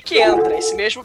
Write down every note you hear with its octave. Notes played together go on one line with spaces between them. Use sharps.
A4
G#5
F4
F#5
A4